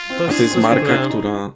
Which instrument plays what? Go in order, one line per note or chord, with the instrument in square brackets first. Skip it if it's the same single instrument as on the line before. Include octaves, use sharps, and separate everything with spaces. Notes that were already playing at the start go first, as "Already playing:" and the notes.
Already playing: [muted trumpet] F4
[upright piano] C4
[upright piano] D4 [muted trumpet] G#4
[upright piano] C4
D4
[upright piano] C4 [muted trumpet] G#4
[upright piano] D4
D#4